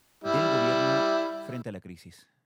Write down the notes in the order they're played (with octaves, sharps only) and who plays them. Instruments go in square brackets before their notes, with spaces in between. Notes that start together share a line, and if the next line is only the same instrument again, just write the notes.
[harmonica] G3 E4